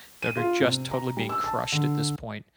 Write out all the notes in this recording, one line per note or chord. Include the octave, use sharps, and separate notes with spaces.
D#7
F4
C3
A#5
G3
E6
A5
D3